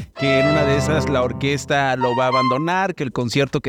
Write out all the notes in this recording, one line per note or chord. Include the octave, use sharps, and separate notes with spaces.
E2 C3 G3 E5
A#5
C6